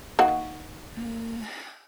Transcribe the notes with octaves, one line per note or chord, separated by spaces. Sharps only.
D#3 A#3 F#4